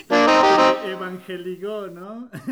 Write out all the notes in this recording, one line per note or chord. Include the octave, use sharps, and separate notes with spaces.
A#3 D4
C4 D#4
D#4 G4
C4 D#4